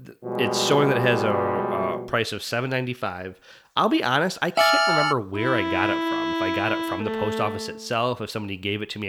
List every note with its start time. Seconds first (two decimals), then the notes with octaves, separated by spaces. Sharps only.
0.22 B2 F3 G3 G#3
4.57 E5 G#5 D6 E6 F6 A6 C#7 F#7
5.37 E4
7.03 A3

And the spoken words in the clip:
it's showing that it has a, a price of seven ninety five. I'll be honest, I can't remember where I got it from. If I got it from the post office itself, if somebody gave it to me